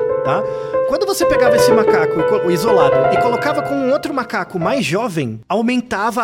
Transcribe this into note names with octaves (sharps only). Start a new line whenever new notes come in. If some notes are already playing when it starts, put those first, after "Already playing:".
Already playing: A4 B4
C5
C5
C5
C5
B4
D5
B4
A4
A4
B4
B4
C5
E5
F5
F5
E5